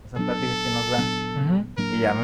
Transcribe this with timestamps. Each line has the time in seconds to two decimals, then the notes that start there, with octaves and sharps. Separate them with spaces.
0.16 A#2 F#3 B3 D4 A4
0.98 A#2 F#3 B3 D4
1.78 A2 F#3 A#3 D4 A#4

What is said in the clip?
esa plática que nos da. Y ya me